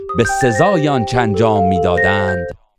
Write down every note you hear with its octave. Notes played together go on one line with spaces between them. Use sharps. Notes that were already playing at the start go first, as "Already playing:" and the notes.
Already playing: G4
C5 D#6
G6
G5
A6
C5 A#6
G4
G5
G4
A4
F5
A4
C5 A#6
C5
G6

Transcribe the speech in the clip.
به سزای آنچه انجام می‌دادند